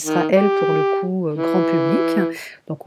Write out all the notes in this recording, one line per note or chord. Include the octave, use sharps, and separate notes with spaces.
D#3
G4
E3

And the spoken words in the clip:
sera elle pour le coup euh, grand public donc